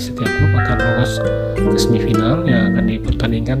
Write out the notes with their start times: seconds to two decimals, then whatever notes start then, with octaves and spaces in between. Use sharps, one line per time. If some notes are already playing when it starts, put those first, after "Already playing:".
0.18 D#6
0.57 F#5 E6 F6 G#6 A#6
1.17 C5 D5
1.65 G#3 D#4 F4 A#4
2.30 C5
2.47 F#3 A#3 A#6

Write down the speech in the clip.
setiap grup akan lolos ke semifinal yang akan dipertandingkan